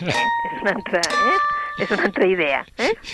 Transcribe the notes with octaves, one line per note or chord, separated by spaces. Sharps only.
A#5
D5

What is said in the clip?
Eh? És una altra, eh? És una altra idea, eh?